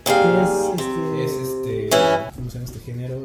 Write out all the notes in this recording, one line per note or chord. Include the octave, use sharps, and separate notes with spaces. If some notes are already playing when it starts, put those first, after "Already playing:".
D#2 G3 G#4 F5
C3
E3 C#4 E4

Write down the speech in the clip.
que es este... Es este. Ah, ¿Cómo se llama este género?